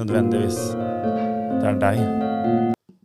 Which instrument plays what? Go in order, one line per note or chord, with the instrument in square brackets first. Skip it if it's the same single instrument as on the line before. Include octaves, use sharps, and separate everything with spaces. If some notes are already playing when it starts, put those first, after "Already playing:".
Already playing: [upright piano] D#4
[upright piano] A#2 [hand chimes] F#4 A#4
[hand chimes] A4 C5
[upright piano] A#2 [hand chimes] A#4 C#5
[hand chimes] F5
C5 D#5
[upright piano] A3 [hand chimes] C#5 F5
[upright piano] C4 [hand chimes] C5 D#5
[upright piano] A3 [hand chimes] D#5 F#5
[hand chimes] C#5 F5
[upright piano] A#2 [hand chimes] D#5 F#5
[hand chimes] F#5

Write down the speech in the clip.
nødvendigvis at det er deg.